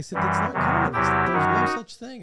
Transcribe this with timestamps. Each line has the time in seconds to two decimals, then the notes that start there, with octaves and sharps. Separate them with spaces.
0.14 F#2 E3 G3
0.53 E2 C3 D#3 F#3
0.93 E2 C3 F#3 E4 G4
1.33 F#2 D#3 F#3 D#4 F#4